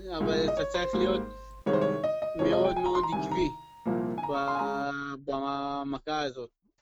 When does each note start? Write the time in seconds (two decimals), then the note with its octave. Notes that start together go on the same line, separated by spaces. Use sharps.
0.20 C2 A#2 G#3
0.48 D#5
0.57 C#5
0.74 C5
0.93 G#2 G3 A#3
1.66 C2 C3 D#3 G#3 C#5
1.73 C5
1.81 C#5
2.04 D#5
2.22 D#5
2.39 F2 C3 F3 G#3 C#5
2.52 D#5
2.65 G5
2.76 G#5
2.86 A#5
2.95 C6
3.03 A#5
3.12 C2 C3 D#3 G#5
3.31 A#5
3.85 C2 A#2 F3 A#3
4.18 G#5
4.23 A#5
4.34 C#6
4.48 C6
4.55 G#5
4.59 C#3 G#3 A#5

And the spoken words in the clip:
אבל אתה צריך להיות מאוד מאוד עקבי במכה הזאת.